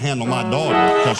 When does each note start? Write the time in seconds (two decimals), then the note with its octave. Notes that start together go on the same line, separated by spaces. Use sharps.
0.23 F#3
0.67 E4 G#4 D#5 E5 F#5 A5